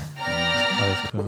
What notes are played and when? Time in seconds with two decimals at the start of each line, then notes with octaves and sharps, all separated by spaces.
0.20 B3 D5 G5 A#5 F6 A#6